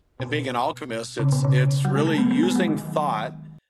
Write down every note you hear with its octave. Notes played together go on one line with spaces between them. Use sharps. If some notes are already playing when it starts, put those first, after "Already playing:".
B2
C#3
B2
C#3
F#3
G#3
A3
B3
B3
G#3
F#3
D#3